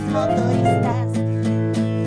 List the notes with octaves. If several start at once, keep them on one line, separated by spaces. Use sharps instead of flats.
D#5
E5
F3 F5
C3
G#3 F5